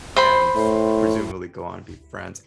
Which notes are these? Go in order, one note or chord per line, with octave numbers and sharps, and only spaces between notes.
C5 B5 C6
A2